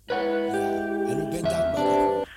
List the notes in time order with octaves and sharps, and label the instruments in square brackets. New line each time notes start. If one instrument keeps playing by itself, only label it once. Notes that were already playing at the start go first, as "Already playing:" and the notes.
[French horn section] G#3 E4 [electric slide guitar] B4 C#5 F#5
[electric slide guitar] G4
E2 E5
[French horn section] C4 G4 B4 [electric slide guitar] D4